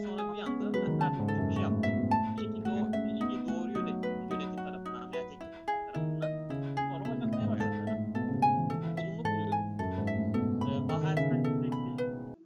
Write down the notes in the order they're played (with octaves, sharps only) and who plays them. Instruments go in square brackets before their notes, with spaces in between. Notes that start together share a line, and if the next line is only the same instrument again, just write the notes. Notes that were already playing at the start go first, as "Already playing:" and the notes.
Already playing: [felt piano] G#3 [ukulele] E5
[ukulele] G#4
[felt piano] B3 [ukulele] C#4
[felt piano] G#3
[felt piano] F#3 [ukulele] B4
[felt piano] D#3
[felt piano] C#3 [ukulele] A5
[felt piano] G#2
[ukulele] A4
[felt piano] F#2
[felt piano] G#2 [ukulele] F#4
[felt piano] A2
[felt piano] B2 [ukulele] E5
[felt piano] B2
[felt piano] A2 [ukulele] A5
[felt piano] G#3 [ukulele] A4
[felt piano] A3 [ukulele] F#4
[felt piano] G#3
A3
[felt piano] C#4 [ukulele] E5
[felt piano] B3 [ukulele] D#4
[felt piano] A3 [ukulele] F#4
[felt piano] F#3 [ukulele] D#4
[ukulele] B4
[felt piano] F#3 [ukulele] D#4
[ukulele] F#4
D#4
B4
E4
G#4
[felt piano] D#3 [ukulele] E4
[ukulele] D#5
[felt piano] C#3 [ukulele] E4
[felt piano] C#3 [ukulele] G#4
[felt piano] B2 [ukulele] E4
[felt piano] A2
[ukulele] D#5
[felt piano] G#2
[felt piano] G#2 [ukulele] A4
[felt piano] A2 [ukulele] E5
[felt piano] B2 [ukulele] A4
[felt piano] C#3
[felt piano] C#3 [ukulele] G#5
[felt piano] E3
[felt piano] E3 [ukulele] A4
[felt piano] E3
[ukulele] E5
[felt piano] G#2 [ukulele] A4
[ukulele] G#5
[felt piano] F#2 [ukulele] A4
[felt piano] G#2
[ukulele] E5
[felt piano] A2
[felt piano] B2 [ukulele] A4
[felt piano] C#3 [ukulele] B5
[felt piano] D#3 [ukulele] A4
[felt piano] D#3
[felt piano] C#3 [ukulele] E5
[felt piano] B2
[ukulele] A4
B5
B4